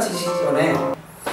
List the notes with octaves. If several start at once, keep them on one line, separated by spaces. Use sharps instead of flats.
C5
A4 D5 C#6 D6
C#3 F3 G#3